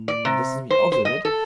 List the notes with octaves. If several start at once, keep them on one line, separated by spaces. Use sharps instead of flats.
D5
C3
C5
C5
D#5
A4